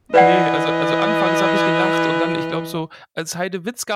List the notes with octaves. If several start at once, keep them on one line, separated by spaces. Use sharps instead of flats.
E3 B4 D5 D#5 F#5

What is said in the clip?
Nee, also, also anfangs habe ich gelacht und dann, ich glaube so, als Heide Witzka